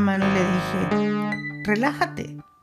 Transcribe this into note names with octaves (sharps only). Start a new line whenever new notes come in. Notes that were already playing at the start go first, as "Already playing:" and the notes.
G#1
G#3
B6